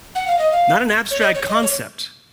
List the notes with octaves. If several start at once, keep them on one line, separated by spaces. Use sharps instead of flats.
F#5
F5
D#5
F5
C#5
D#5
C#5
D#5
C#5